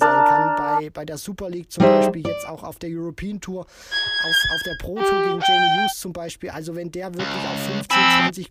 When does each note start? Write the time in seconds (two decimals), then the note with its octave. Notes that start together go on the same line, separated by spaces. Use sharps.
0.01 D4 A#4 A5
1.80 G3 D#4 G#4 C5 E5
2.25 D5
3.92 G#6
4.98 G4
5.41 G5
7.20 C#2
7.91 F2 F3 C4 G#5 B5 E6